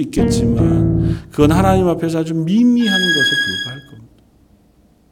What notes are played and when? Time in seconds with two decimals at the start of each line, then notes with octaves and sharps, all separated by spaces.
0.18 D1 B1 A#3
0.57 D1 A1 E2 E3
1.41 D1
2.84 G#6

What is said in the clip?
있겠지만 그건 하나님 앞에서 아주 미미한 것에 불과할 겁니다.